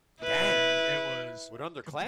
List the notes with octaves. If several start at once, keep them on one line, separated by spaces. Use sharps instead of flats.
E4 B4